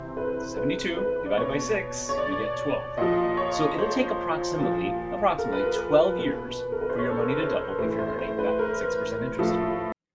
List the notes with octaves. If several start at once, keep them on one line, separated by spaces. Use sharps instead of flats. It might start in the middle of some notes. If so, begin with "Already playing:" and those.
Already playing: C3 E3 C5
B4
B4
B4
D5
B2 C#5
C#5
D5
A#2 F3 D#5
C#5
C5
A#2 F3
A#4
B4
A#4
B2 B4
A#4
B4
C5
C#5
A4
A#4
B4
C5
A2 E3 C5
C5
C5
B4
A#4
A2 F3 A4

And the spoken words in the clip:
72 divided by 6, you get 12. So it'll take approximately approximately 12 years for your money to double if you're earning that 6% interest.